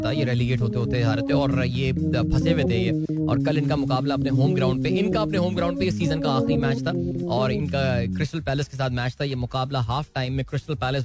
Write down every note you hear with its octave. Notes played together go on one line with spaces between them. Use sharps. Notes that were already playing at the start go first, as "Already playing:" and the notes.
Already playing: D#4
A#2
A#2
G#3
C#3
C#4
C#3
F2
F2
D#3
F2
C4
F#3
D#3
D#3
C#3
C#3
C#3
C#3
C3
F#3
C3
F#3
D#3
G#2
C#4
G#2
C#4
A#3
C3
C3
F3
F3
G#3
F2
F#2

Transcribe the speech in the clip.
था। ये रेलीगेट होते होते हारे थे और ये फंसे हुए थे ये। और कल इनका मुकाबला अपने होम ग्राउंड पे, इनका अपने होम ग्राउंड पे ये सीज़न का आखिरी मैच था। और इनका क्रिस्टल पैलेस के साथ मैच था। ये मुकाबला हाफ़ टाइम में Crystal Palace